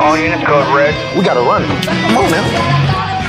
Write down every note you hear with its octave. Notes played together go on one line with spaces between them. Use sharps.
D#4
D#3
C5
C5
F#3
E4
C#5
A#4
C#5
C#2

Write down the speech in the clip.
All units code red. We gotta run it. Come on now.